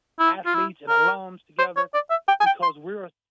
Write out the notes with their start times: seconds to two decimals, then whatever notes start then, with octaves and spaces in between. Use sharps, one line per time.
0.19 E4
0.46 F4
0.54 E4
0.89 A#4
1.58 C5
1.76 C#5
1.94 D5
2.10 E5
2.28 G5
2.40 G#5
2.46 G5
2.63 C6